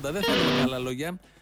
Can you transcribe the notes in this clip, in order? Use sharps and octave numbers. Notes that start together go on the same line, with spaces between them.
B3 C#4 G4 A#4 B4